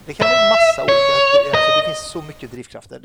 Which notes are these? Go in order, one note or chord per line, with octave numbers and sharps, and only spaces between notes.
E5
C#5
D#5